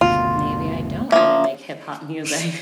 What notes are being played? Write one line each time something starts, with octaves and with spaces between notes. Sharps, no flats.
F#1 D2 B2 F4
F3 A#3 E5